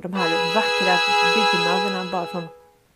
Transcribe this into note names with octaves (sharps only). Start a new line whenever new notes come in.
G#4 B4 G#5 E6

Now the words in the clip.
de här vackra byggnaderna bara från